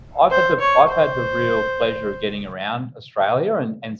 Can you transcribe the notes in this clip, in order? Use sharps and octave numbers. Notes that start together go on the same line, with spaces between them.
C5
C#5
C5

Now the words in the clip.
I, have had the I've had the real pleasure of getting around Australia and, and